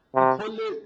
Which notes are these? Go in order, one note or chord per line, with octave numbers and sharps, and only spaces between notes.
C3